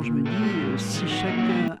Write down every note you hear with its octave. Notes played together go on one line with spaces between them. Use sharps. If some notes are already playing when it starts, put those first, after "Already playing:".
Already playing: A#2
A3 A4
G3 G4
A2
D#3 D#4
F#3 F#4
A#2 D#3 D#4
F#3 F#4
G3 G4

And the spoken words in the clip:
je me dis, si chacun